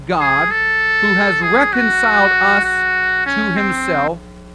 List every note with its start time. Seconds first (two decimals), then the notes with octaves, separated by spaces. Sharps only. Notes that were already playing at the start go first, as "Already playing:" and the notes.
0.20 G#4
0.51 A4
1.42 G#4
1.73 F#4
2.64 F#4
3.26 C#4
3.56 C4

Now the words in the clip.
God, who has reconciled us to himself